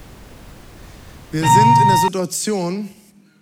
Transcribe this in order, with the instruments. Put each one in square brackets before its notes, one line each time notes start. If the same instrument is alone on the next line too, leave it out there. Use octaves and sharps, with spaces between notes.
[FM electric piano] A#2 C#3 E3 [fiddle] A#5